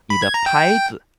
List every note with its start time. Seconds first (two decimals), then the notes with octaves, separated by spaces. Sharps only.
0.10 B5
0.22 G#6
0.34 A#5
0.46 G5